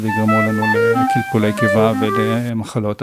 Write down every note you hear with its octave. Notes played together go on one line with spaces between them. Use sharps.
A5
E5
A4
A5
A#4
C4
G5
G#3
D5
D3
C4
G4